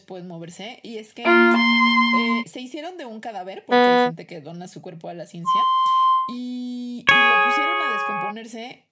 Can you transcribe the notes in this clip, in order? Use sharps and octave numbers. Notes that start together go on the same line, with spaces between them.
A#3 F4
C6
B3
C6
G#4 C#5